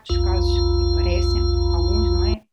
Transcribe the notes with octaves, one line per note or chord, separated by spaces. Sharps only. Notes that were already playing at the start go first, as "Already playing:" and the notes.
A#1 E2 F4